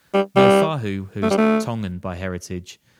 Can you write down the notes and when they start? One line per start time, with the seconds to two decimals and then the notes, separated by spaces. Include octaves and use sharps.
0.14 G3
0.36 G3
1.23 A3
1.31 G3
1.38 A3